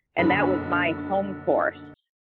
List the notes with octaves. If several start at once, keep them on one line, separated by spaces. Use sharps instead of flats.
F#1 B1 D3 B5